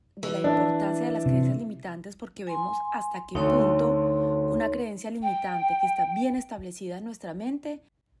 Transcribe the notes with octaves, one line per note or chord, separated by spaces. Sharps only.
E3
D4
C3
G#5 C6
D2 D#4 C#5 C6
G5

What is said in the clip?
de la importancia de las creencias limitantes porque vemos hasta qué punto una creencia limitante que está bien establecida en nuestra mente